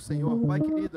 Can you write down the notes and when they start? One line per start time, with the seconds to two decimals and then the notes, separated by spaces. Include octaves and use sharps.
0.10 D3
0.27 A#3
0.43 D3
0.60 D#4